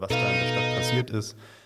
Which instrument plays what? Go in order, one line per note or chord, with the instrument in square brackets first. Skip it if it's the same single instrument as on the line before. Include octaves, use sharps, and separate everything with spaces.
[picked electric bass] B2 [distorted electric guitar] D#4 [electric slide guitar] A4 B4 F5